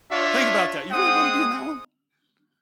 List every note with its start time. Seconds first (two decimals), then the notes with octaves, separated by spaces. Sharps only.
0.11 D4 F4 C#5 E5
0.91 G#3 C4 F#5 D#6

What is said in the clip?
Think about that. You really want to be in that one?